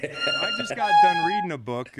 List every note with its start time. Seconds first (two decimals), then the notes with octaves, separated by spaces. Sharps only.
0.18 F6
0.81 G#5